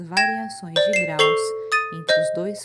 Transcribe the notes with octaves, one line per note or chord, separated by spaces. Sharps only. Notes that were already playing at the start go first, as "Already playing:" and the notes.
G5 G#6 A#6 E7
C5 D5
C7 E7
A4 C5 C#6 C7 F7 G7
D#6 A6 D#7
C5 D#5 G6